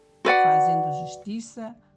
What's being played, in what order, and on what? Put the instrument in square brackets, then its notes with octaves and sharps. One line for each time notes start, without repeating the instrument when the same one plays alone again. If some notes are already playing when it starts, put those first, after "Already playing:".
[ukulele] F#4 B4 D5 F#5